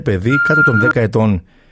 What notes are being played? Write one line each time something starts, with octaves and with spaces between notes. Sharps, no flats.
F6
D#4 F6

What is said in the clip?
παιδί κάτω των 10 ετών.